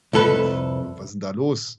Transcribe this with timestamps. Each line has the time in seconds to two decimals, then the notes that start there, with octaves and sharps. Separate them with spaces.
0.13 C2 F2 A4 B4